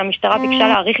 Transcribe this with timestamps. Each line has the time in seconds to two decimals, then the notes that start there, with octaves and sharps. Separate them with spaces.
0.32 C4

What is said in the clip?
המשטרה ביקשה להאריך